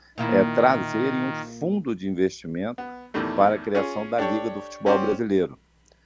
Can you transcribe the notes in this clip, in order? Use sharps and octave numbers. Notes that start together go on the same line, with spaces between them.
A#2 D#3 A#3 E4
B3
E2 A2 D#3 G3 A3
C#4 F4 G#4
D4 G4 A4 C#5
C4 C#4 F#4 G4 C5 D5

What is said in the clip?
é trazerem um fundo de investimento para a criação da Liga do Futebol Brasileiro.